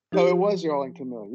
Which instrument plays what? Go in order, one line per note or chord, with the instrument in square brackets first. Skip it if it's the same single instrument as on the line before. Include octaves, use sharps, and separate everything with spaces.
[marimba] F3 D#4 G4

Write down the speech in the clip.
Oh, it was the Arlington Million.